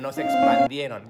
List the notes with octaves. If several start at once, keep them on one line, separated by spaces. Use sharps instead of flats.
D#4 F5
C#4
C4
A#3 C#4